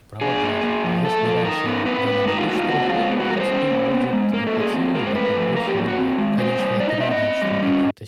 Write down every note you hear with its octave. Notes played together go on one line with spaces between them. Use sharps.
D4 G#4
A#3
A#3
F3
A3 A4
F3
D#4 A#4
B3
C4 B4
G#3 B4
D#4 A#4
F4
A#3 F#4
F4
C4 F#4
G#3 F4
B3
F#4
G3 A#4
C#5
C5
C#4
A#3
B3
G#3
A#3 A#4
A4
F#3
G#4
C4
G#3 A#4
C5
A3 B4
F3
A#3 A#4
G4
F#3
F#4
C4
G#3
A#3 C5
G3
D#4 D5
D#5
B3 E5
D#5
C4
G3
C#4